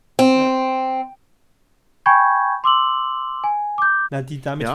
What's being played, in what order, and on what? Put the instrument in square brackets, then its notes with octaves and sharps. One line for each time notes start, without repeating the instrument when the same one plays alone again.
[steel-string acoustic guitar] C4
[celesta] G5 G#5 B5 C#6 G6 G#6
C6 D6 E6 F#7
G#5
D6 G6